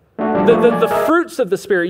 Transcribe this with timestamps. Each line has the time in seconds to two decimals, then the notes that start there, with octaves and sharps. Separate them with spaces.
0.19 A3 D4 F#4
0.35 F3 G3 D4
0.48 F3 A3 A#3 C#6
0.71 D5 G#5
0.91 G#4 A#4 D#5 E5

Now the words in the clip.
The, the, the, fruits of the Spirit.